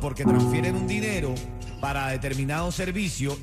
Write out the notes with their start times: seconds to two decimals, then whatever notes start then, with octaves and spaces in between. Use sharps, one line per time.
0.24 G#2 B2